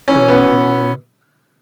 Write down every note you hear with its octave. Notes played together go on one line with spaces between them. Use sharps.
E3 C#4
B3